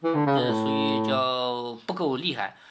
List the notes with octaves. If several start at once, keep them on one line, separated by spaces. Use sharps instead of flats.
E3
D3
C#3
B2
A2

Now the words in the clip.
这属于叫不够厉害。